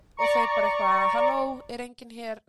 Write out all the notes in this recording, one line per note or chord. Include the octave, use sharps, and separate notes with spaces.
D5 A#5 C#6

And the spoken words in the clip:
og þau bara eitthvað, halló, er enginn hér?